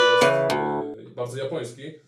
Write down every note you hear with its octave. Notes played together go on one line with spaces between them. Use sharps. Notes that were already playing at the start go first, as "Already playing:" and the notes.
Already playing: B4 D5
C#3 E3
D2